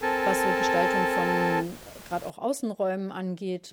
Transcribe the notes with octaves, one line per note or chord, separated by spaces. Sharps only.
C4 A4 A#4 G#5 A5